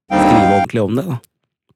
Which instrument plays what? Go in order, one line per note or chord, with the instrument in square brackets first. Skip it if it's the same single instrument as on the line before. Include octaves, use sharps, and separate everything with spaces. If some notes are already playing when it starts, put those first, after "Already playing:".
[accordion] D#2 D3 G3 C4 D#4 F5 G5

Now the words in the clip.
skrive ordentlig om det, da.